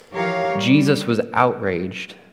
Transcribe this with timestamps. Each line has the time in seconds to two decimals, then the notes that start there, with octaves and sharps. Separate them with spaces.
0.12 E3 F3 G4 A#4 C#5 F5
0.51 G3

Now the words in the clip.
Jesus was outraged